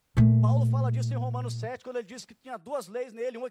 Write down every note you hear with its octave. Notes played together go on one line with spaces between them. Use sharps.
A#2 A3